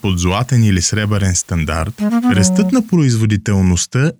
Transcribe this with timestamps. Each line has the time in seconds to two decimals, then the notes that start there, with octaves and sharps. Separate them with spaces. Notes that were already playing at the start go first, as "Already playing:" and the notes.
1.99 G#3
2.11 A#3
2.22 B3
2.34 F#3